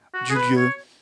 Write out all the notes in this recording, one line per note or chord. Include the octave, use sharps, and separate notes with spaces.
F#4
G#4
B4
C#5